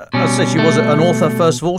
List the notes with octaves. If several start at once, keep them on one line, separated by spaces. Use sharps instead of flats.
B2 G3 C#4
A3